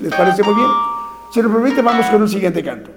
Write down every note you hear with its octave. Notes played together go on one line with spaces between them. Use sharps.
C#5 D#5 G5
A#5 D6
A#4
E4 F#4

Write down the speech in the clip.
¿Les parece muy bien? Si lo permite, vamos con un siguiente canto.